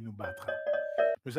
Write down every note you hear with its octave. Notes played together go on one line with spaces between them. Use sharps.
C#5
C#5 D#5
D5
C#5 D#5
A#4 C#5 D5 E5